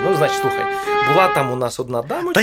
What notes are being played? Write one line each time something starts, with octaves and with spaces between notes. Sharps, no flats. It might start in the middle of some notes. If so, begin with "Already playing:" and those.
Already playing: G4
G#4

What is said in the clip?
Ну, значить, слухай, була там у нас одна дамочка.